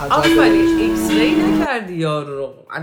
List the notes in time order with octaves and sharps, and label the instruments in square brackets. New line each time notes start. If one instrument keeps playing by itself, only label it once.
[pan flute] E4
[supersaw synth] F#3 A3
[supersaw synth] E3 G#3 [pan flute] D#4